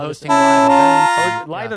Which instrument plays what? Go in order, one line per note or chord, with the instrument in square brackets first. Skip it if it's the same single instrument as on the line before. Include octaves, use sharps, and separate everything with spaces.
[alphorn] C#4 [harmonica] E4 [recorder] A5
[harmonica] F4 A#5